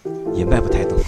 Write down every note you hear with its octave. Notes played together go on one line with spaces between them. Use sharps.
E3 G4
A2 F4 A4
E3 A4 C5
A1 G4 B4
A4